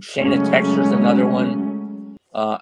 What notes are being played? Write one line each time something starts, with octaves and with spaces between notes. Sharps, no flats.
C#3 F#3 G#3 A3 C#4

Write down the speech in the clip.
Shayna Texter's another one. Uh,